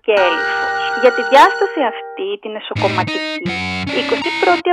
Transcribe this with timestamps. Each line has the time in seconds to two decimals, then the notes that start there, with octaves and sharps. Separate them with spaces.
0.17 G4 A#4 F#6
2.76 A2 D#4
3.08 D#4
3.46 F#2 F#5
3.87 C#4 D5
4.22 E4 A#5